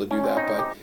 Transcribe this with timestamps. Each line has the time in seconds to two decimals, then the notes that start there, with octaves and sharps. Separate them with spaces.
0.11 C#4
0.24 C4
0.37 D#4
0.59 G4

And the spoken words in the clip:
to do that, but